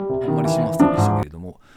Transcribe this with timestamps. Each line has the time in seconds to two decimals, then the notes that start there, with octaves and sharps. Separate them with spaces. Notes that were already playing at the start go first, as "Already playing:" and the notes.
Already playing: G3
0.09 C3
0.28 D#3
0.45 E3
0.62 E3
0.80 F3 D4
0.97 G#2